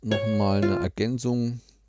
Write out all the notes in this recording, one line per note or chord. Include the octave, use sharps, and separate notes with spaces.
C#5
F4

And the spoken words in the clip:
Nochmal eine Ergänzung